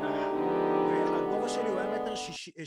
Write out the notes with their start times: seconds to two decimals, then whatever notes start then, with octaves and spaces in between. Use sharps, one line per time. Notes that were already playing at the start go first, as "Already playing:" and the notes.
Already playing: D2 D3 G#3 D#4 G4
0.32 D3 F3 G#3 B3 D#4
1.26 D3 G#3 B3